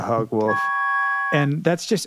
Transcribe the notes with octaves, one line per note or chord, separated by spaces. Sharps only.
G5 B5 C#6 G#6